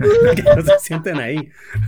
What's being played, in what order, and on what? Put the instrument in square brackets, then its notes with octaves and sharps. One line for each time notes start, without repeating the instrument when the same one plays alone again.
[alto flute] G#4
A#4
B4
D5
D5